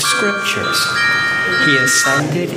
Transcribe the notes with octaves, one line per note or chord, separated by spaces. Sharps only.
C#6 D6 F6 G6 G#6 D7
D6 D#6 F6
F6 G#6 A#6 D7 G7
F6 G#6 A#6
C#6 E6 F6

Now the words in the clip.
scriptures He ascended